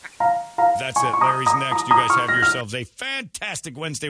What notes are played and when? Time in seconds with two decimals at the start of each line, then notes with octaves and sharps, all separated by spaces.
0.20 F5 A#5
0.58 F5 A#5
0.96 G#5 C#6
1.13 C#6
1.21 A#5 D#6
1.46 A#5 D#6
1.71 A#5 D#6
1.91 A#5 D#6
2.10 C#6 F6
2.28 F6 A#6
2.42 F6